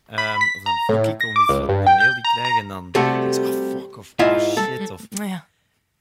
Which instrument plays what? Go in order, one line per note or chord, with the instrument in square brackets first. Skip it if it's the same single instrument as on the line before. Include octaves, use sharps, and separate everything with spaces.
[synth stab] B5
B6
A#5
A2
A#6
D6
C#2
G2
G5
G6
A#5
A#5
[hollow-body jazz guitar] C3 G3 A3 F#4 A4
G#2 E4 F4 D#5 E5 G#5
A4